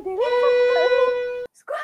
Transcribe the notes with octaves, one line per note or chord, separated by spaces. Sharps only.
B4